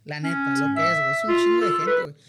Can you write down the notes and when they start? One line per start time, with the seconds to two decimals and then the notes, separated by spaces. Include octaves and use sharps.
0.24 C#4
0.77 E5
1.29 F4
1.61 A4
1.87 B4